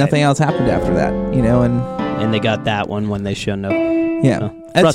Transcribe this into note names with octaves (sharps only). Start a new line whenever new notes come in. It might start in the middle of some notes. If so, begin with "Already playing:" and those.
A3 C4
F3 C#4 F#4 A#5
D#1 D3 C4
F1 G3 A3
D#3 F#3 C4
C3 A3 D4 C5 B5
E4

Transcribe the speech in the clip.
Nothing else happened after that, you know. And and they got that one when they shouldn't have. yeah, So, it's